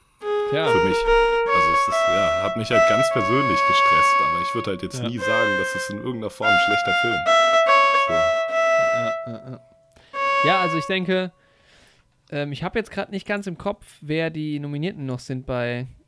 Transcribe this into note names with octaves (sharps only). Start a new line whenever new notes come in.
G#4
A#4
A#4
C#5
E5
E5
C#5
C5
F5
F5
E5
C#5
E5
E5
C#5